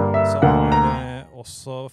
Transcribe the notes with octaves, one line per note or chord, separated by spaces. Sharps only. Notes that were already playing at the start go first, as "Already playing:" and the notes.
Already playing: G2 D3 G3 A#3
E5
D2 D3 A#3 F#5
A#5